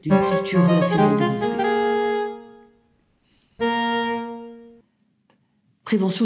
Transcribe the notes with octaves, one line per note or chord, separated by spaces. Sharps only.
G3 C#5
C5
C#5
F3 C#5
D#5
C#5
G#4
G#3 G4
F4
A#3 G#4
G4
G#4
A#3 A#4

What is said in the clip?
d'une culture relationnelle de respect. Prévention